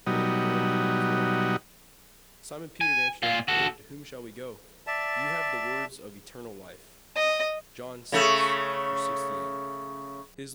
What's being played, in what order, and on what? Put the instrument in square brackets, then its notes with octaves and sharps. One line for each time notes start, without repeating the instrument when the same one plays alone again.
[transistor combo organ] B2 F#3 G3 D#4
[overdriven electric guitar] G#5
A#2 F4
F#4 A4
[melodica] D5 E5 A5
[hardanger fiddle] D#5
[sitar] C#3 A3